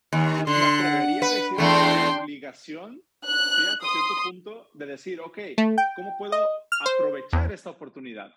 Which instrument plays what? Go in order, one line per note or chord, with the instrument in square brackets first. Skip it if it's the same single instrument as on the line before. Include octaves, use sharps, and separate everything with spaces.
[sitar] D#2
[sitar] D3 [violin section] C6 F#6
[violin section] F#5
[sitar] B4
[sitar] E2 A3 [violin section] D4 G5 C6
[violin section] F#6
C6 D#6
[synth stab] A3
G5
D#5
F6
C5
E2